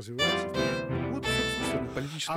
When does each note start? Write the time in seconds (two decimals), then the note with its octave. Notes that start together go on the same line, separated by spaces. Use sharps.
0.19 F2 E3 G3 B3 F4 D5
0.54 D2 C3 E3 G3 B3 C5
0.89 F2 C3 E3 G3 B3
1.23 C2 B2 A3 E4 A4
1.59 E2 C3 G3 B3 E4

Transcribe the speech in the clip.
развиваться вперед. Вот, собственно, все. Политической